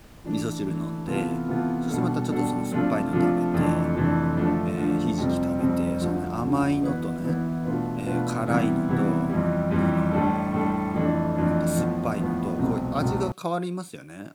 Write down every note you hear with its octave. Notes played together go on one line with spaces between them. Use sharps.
E3 A3 D4
E3 A3 D4
C3 E3 B3 F4 A4
C3 E3 B3 F4 A4
B2 G3 D4 A4
B2 G3 D4 A4
C3 F3 A3 D4 F4
C3 F3 A3 D4 F4
F2 C3 E3 A3 D4
F2 C3 E3 A3 D4
D3 F3 A3 D4
D3 F3 A3 D4
F2 C3 G3 C4
F2 C3 G3 C4
D2 D3 F3
D2 D3 F3
E3 B3 E4 B4
E3 B3 E4 B4
B2 A3 D4 F4 B4
B2 A3 D4 F4 B4
C3 E3 G3 B3 E4
C3 E3 G3 B3 E4
F2 E3 G3
F2 E3 G3
A2 G3 D4 A4
A2 G3 D4 A4
F2 E3 A3 D4
F2 E3 A3 D4
A2 F3 B3
A2 F3 B3
C2 B2 A3 C4 G4
C2 B2 A3 C4 G4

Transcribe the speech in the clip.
味噌汁飲んでそしてまたちょっとその酸っぱいの食べて、えー、ひじき食べてそのね甘いのとね、えー、辛いのとあのー、なんか酸っぱいのとこう味が変わりますよね。